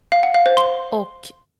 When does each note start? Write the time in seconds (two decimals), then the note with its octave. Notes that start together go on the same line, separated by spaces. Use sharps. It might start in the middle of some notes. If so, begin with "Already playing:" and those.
0.12 F5
0.23 F#5
0.34 F5
0.46 C5
0.57 C6